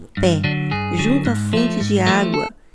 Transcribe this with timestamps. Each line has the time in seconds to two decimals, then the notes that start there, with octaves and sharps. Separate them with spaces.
0.17 G2
0.44 D3 F#3 D4
0.71 G2 G#4
0.99 D3 F#3
1.25 G#2
1.53 F3 A3
1.80 G#2
2.07 F3 A3
2.34 A4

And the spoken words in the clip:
pé junto à fonte de água,